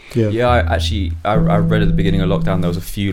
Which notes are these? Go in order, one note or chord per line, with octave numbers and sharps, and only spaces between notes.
E2
E3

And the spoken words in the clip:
Yeah. Yeah, I actually I, I read at the beginning of lockdown there was a few